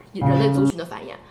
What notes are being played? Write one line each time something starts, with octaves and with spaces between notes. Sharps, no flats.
C#3
C#4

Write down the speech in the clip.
人类族群的繁衍，